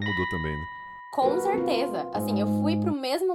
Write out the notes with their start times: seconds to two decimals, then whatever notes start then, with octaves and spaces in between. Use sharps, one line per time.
0.02 B5 A#6
1.22 F#4 A#4 B4
1.54 C4 F4
2.15 G#2